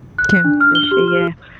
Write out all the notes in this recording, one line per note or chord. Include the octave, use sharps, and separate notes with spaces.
F#6
F#6
D4
F6
G7
G4
F6